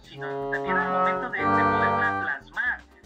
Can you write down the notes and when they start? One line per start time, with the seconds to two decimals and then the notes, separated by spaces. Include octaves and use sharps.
0.13 C#3
0.67 F#3
1.38 G2 D3 A#3 G4 G5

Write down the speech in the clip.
Sino también al momento de, poderla plasmar,